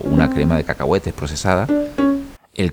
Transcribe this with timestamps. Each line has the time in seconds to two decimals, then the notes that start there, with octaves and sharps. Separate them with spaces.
0.05 C#4
0.17 C4
1.69 D4
1.98 C#4